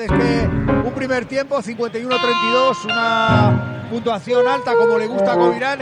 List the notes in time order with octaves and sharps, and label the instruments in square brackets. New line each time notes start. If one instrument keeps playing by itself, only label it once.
[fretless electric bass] C#2 D3 C#4 [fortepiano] F#3 G3 D4
[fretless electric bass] G1 E2 A#2
E1 A2 C#3
[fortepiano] G#3 C4 C#4
[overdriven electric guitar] F4
F5
[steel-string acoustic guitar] G#2 B2 F#3
[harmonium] B4
A#4
G3
F3